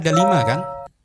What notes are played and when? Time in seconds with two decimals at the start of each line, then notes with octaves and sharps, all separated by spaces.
0.10 C#5
0.13 E6
0.16 F5
0.20 A#5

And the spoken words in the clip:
ada lima kan?